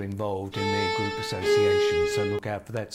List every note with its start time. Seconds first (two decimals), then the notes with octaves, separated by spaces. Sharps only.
0.54 A4
1.43 G#4